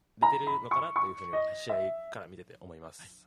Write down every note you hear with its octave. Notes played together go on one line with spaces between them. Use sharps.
A#5
B5
C#6
C#6
D#5
E5